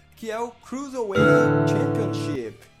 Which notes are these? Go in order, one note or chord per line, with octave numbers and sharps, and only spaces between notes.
A2 D3 E3 B4 F6